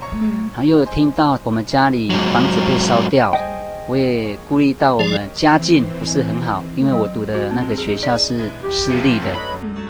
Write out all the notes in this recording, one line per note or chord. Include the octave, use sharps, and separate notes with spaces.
A3
G#2 F#3
D#5 G5
F3 G#4 D5
E3 C4
F#3
F#4
C4
G#4
D5
G4
C3 F3
B4 C#5 D#5 B5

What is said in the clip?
嗯，然后又听到我们家里房子被烧掉，我也顾虑到我们家境不是很好，因为我读的那个学校是私立的，嗯，